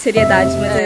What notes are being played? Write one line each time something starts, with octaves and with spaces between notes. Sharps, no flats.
F1 E5
C3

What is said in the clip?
seriedade, mas é,